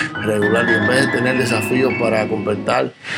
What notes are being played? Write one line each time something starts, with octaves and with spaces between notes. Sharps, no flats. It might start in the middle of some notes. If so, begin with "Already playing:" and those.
Already playing: D#3 D#6
G#2 F#6
F#3 A6
G#6
A3 G#6
A6
B2 A6
B6
A3
D#7
C#2 E7
B2 E7
C#7
F#3
G#2
C#4